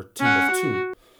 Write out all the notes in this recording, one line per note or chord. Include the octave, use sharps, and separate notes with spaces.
C#4 F#5
F#4